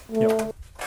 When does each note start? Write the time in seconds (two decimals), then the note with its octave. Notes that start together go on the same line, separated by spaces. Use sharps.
0.12 A3